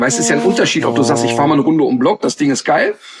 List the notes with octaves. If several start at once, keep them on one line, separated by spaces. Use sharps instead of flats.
A#3
A#2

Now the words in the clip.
Weil es ist ja ein Unterschied, ob du sagst, ich fahre mal eine Runde um Block, das Ding ist geil.